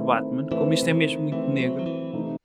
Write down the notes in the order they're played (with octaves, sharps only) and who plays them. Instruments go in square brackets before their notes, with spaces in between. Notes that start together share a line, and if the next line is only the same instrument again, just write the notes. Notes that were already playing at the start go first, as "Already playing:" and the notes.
Already playing: [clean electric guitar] D#3 [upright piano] A3 C4 E4 B4
[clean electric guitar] E3 [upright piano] A3 C4 E4 B4
[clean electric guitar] C3
D#3
[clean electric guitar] E3 [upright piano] A3 C4 E4 B4
[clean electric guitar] F#3
F#3
E3
[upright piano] C3 E3 A3 D#4